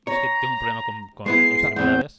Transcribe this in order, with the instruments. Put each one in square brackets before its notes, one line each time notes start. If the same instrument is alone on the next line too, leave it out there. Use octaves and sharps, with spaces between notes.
[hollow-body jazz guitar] C#5 [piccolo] A#5
[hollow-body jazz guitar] G#3 B3 E4 [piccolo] C7
[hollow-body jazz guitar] E2 E3 C4 [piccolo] G6